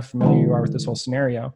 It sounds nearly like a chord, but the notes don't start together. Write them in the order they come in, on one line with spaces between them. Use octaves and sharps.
G#3 E3 D3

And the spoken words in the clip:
familiar you are with this whole scenario.